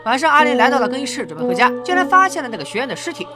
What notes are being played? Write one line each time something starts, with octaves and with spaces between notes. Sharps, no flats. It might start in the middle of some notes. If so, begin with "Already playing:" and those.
B3
B3
C#4